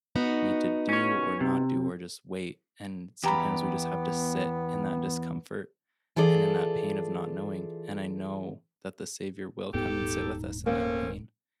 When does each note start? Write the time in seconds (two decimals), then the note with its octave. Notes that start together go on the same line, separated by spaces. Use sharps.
0.15 B3 D#4 F#4
0.89 C#4 C#5
1.40 C3
3.24 E2 B3 G4 A#5 B5
6.16 E3 F4 G#4 A4 D5
9.74 D#1 G#2 B3 D#4 G4 A4
10.66 A3 A#3 C4 C#4 A#4